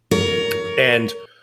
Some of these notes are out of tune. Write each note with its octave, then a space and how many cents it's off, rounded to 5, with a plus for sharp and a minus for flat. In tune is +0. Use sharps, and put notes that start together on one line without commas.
A#4 +0 C#5 +25